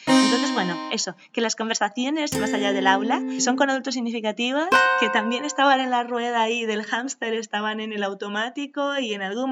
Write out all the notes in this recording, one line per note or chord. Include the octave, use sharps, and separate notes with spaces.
C4 D#4
C4 A4
C5 F#5 A#5